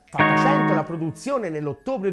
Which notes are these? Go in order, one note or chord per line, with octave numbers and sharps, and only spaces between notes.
D#3 G#3 D#4 F#4 C#5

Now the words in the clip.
Fatta 100 la produzione nell'ottobre